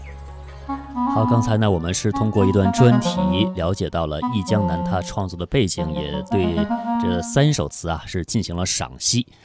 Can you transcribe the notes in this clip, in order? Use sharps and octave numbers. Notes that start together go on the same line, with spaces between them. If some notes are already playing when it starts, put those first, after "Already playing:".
C#4
B3
C#4
B3
C#4
B3
A#3
A#3
G#3
F3
F#3
B3
F#3
F3
F3
F3
F#3
A#3
G#3
G#3
A#3
A#3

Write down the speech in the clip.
好，刚才呢，我们是通过一段专题了解到了《忆江南》他创作的背景，也对这三首词啊是进行了赏析。